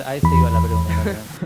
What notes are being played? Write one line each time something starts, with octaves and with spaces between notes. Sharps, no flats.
E2 B5